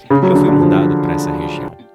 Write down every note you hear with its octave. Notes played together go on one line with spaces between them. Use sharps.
C#3
F#3
D3
D3
F3